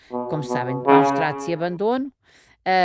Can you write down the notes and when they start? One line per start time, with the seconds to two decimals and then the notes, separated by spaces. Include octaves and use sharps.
0.12 B2
0.49 B2
0.86 C#3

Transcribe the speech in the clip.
Como sabem, de maus tratos e abandono.